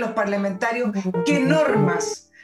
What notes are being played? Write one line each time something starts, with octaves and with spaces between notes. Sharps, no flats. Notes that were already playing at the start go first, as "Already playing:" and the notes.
Already playing: A4
G#3
G3
F#3
F3 A#4
F3
E3
G#4
D3 A4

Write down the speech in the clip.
los parlamentarios qué normas